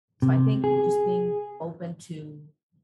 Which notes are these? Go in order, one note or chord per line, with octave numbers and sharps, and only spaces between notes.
C3
G#4